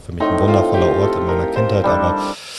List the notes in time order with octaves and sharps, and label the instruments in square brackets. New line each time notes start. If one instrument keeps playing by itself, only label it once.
[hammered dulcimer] A2 A3 C4 [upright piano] D#4
[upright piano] F4
G4
A4
A#4
C5
[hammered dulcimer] G3 D4 A4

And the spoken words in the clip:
Für mich ein wundervoller Ort in meiner Kindheit, aber